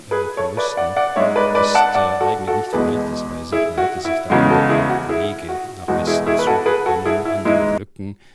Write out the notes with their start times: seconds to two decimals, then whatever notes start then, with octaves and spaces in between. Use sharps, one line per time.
0.11 G#4 B4
0.37 A4 C#5
0.57 B4 D5
0.77 D5 F#5
0.96 D5 F#5
1.16 G#2 G#3 C#5 E5
1.36 B4 D5
1.55 B4 D5
1.75 F#5 A5
1.95 D5 F#5
2.20 F#4 A4
2.47 F#4 A4
2.73 E2 B2 G#3 G#4 B4
3.52 E4 G#4
3.78 F#4
4.05 E4
4.30 E2 C#3 G#3 F#4
4.50 F#4 A4
4.69 E4 G#4
4.90 F#4
5.09 E4 G#4
5.49 F#4
5.88 E2 B2 G#3 F#4
6.07 E4 G#4
6.26 E4 G#4
6.39 B4
6.47 F#4 A4
6.66 G#4 B4
6.86 F#4 A4
7.05 E4 G#4
7.25 E4
7.45 G#2 E3 G#3 E4